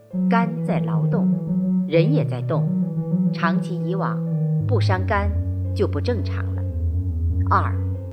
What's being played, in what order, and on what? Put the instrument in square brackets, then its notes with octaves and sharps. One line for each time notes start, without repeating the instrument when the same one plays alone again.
[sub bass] F#3
E3
F#3
E3
D#3
F#3
E3
F#3
F#3
D#3
B2
D#3
F#3
E3
E3
F#3
E3
F#3
E3
D#3
G#2
F#2
E2
F#2
E2
F#2
E2
F#2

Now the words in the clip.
肝在劳动，人也在动，长期以往不伤肝就不正常了。二